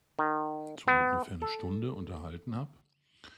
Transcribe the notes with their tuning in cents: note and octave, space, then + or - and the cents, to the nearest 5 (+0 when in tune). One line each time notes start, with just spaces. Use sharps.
D#3 -25
B3 +35
A4 +0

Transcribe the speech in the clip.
so ungefähr eine Stunde unterhalten habe.